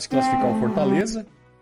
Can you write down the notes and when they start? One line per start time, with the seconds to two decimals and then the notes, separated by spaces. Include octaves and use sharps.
0.12 C4
0.41 A3
0.70 G3